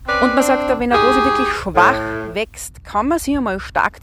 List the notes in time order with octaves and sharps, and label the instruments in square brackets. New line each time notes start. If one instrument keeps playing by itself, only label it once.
[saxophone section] C4 C#4 B4 D5
C4 D4
G#2 G4 G#4
A2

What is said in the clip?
Und man sagt da, wenn eine Rose wirklich schwach wächst, kann man sie einmal stark